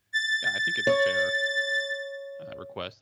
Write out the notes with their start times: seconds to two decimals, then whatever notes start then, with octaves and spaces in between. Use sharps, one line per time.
0.13 A6
0.87 C#5